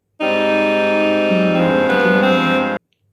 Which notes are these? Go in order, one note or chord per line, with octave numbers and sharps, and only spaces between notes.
G#2 G3 C4 D#4
G2 F3 G#3 C4
B3
C4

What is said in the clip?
hmm, gimana ya